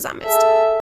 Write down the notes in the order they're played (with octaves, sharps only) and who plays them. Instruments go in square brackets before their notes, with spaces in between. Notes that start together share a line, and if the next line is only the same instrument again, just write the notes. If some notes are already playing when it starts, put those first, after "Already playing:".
[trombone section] G#4 A4 [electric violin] E5